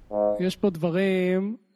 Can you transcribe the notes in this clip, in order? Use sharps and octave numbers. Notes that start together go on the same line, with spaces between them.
G#2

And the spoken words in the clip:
יש פה דברים